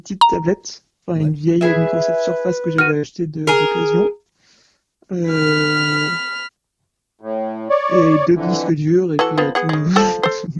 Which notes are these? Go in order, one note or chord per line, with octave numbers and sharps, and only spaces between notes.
A#5
E4 G#4 B4 E5
F#4 F6 D#7
G#4 A#4
B5 F6
A2
C#5 D5
F2 D3 E3
E3 F#4 A4
F3 A#3 B3
B3 G#4 F#5
C#3 G#3
F3 A4 A5
A4 C5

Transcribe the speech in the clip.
petite tablette, enfin Ouais. une vieille Microsoft Surface que j'avais achetée d'occasion. Euh, et deux disques durs et puis euh, tout, tout